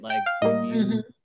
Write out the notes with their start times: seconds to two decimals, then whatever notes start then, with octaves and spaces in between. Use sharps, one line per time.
0.10 G5
0.26 F5
0.42 A2 G3 A#3 D#5